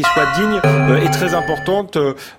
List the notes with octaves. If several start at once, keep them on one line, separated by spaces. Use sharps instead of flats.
F5 C6 F6 B6
C#6 F#6
D3 A4 D7 D#7
G5
A6